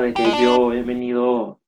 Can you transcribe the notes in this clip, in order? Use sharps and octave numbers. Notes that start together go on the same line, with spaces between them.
G4
G#3
D4